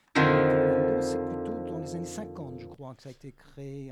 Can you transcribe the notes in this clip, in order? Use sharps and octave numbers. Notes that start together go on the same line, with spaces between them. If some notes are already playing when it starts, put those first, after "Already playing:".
F2 D3 D#3 F3 D#4